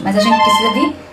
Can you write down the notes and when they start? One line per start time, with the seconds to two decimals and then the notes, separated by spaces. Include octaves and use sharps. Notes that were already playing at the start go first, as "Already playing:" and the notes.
0.17 D#5
0.24 C6
0.31 A5
0.39 C6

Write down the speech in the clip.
Mas a gente precisa de,